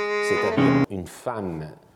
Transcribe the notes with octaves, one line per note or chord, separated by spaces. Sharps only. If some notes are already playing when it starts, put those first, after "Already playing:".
Already playing: G#3
B3
A#3
A3
E2 C3 G#3 C#4